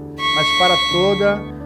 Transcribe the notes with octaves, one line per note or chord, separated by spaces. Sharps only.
C#6 B6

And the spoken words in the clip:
mas para toda